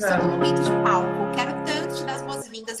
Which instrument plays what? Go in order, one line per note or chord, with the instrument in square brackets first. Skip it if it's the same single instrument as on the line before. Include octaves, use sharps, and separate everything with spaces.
[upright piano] C#3 F3
C#3 F3
F3 G#3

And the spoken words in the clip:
Vamos. Seu momento de palco. Quero tanto te dar as boas-vindas.